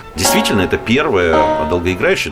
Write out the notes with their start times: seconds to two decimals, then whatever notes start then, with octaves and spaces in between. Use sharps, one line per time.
0.24 A#3 C#4 F#4 C#5
1.33 F#3 A#3 D#4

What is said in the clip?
Действительно, это первая долгоиграющая.